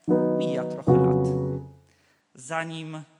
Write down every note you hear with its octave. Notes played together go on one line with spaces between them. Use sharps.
D#3 F#3 B3 D#4
F2 C#3 F#3 B3 F#4